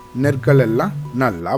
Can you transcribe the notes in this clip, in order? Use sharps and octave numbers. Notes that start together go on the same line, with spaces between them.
A#2
B2
C#3
D3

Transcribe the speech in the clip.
நெற்கள் எல்லாம் நல்லா